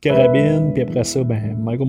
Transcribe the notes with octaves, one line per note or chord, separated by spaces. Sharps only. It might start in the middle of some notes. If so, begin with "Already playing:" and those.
E1 B4 E5
E1
E1
E2
E1
E1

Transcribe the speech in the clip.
carabine, puis après ça, ben, Michael